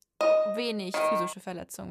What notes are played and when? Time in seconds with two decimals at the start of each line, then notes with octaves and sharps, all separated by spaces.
0.21 D#5
0.94 D#3